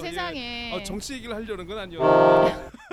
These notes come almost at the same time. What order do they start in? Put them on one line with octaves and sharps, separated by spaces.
C3 D#3 F3